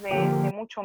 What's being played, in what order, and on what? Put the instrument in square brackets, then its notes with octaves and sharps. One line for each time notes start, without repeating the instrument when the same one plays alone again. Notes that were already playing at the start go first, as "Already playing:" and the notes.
[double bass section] D3 F3 A#3 [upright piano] G4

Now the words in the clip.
de mucho